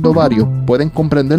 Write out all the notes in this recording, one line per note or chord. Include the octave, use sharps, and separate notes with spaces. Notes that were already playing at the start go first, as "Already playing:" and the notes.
B3
G2
C4
A3
C3